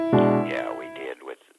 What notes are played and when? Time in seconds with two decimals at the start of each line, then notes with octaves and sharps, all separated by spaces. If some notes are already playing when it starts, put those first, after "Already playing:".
Already playing: E4
0.12 B2 G#3 D4